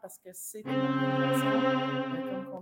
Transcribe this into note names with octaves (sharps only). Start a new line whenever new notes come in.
C#3 C4